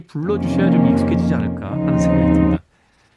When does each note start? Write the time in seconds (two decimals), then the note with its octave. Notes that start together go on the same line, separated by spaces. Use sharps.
0.24 F2 C3 D#3 A#3 C#4
1.66 D#2 C#3 F3 C4 D#4